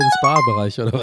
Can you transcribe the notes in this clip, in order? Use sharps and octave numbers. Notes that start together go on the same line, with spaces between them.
G#5
F#5
C#6
C6